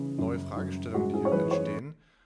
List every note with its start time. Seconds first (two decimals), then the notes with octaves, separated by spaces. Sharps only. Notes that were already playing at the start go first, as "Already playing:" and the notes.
Already playing: C#3 E3
0.18 F#2
0.57 F#2
0.94 G#3 F#4
1.14 G#4
1.25 C#5
1.32 E3 B4
1.51 C#5